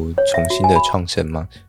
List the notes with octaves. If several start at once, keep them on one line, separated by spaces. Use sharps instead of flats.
C#5
E5
F#4
G#5
B5